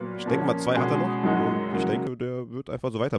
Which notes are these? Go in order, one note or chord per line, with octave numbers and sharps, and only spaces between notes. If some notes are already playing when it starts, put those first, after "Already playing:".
Already playing: A#2 F#3 B3 F4 B4
A#2 F3 A#3 C#4
B2 G#3 C#4 G#4
F#2 D#3 G#3 D#4 F#4
C#3 F#3 A#3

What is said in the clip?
ich denke mal, zwei hat er noch und ich denke, der wird einfach so weiter